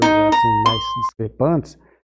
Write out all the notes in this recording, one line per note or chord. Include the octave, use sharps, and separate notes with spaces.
D#4
A#5
C6